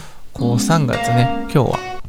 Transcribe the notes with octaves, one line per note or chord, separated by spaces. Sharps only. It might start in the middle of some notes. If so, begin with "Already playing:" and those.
G#3 B3 C#4
A#3 F5
F#4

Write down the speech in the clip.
こう3月ね今日は